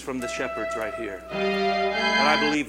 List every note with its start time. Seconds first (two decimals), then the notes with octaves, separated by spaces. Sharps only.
0.19 E5
1.31 G3 D#5 F5
1.94 A3 G#5 B5 G6 C7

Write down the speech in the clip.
from the shepherds right here that I believe